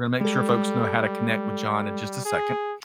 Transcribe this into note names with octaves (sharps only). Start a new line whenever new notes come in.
G3 G#3 A4
G#4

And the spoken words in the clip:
gonna make sure folks know how to connect with John in just a second.